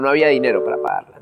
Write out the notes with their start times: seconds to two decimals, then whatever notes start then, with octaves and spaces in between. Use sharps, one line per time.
0.20 A4 D5
0.47 F#4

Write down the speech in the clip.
no había dinero para pagarla.